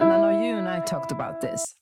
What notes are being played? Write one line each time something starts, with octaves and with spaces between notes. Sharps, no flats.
E4